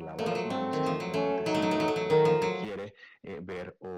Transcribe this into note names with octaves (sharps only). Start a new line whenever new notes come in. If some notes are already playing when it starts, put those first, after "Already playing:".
Already playing: F#3
A3 A#3
F3
F#3
A3 C4
D#3
F3
F#3
A3 C#4
F#3 D#4
A3
F#3
A3
F#3
A3
F#3
D#3 A#4
F3
F#3